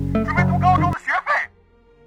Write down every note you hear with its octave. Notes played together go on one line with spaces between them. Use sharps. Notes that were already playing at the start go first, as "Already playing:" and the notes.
Already playing: F#1 F#2 C#3
A3
F#1 F#2 C#3 F#3
D#3